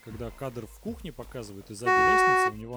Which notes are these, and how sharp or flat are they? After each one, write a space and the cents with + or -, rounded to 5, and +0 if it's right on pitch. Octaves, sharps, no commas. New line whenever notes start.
F#4 +10